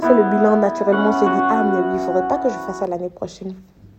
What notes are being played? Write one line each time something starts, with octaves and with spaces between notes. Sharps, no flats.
B3 E4
C#4 F#5
F#4